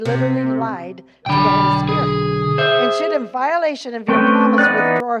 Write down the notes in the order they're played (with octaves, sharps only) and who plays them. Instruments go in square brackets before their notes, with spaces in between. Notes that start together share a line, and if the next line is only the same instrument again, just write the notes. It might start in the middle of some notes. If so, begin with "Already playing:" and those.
[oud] C3
[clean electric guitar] B1 D3 [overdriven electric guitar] G5 B5
[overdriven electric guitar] G#4
[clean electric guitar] C5 E5
[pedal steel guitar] A3 C4 C#4 B4 G5
E3 B3 D#4 D5 F#6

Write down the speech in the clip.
literally lied to the Holy Spirit. And should, in violation of your promise, withdraw